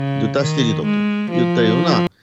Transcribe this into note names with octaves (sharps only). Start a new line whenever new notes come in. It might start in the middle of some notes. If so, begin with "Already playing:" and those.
Already playing: C#3
D#3
G#3
F3